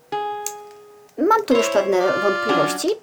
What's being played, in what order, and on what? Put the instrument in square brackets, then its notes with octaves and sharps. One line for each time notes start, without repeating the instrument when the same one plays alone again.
[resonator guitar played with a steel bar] G#4
[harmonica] E4 [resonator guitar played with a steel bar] C5 C#5
[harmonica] F4 D5
[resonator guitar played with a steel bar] F#3 C#4 D4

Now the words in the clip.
mam tu już pewne wątpliwości.